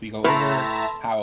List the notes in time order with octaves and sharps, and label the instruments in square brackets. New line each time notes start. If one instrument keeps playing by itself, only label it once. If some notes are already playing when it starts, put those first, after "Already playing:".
[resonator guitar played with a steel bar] A2 [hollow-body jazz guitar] B4 [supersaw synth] E5 A5 A#5 [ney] C6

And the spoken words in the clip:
we go over, how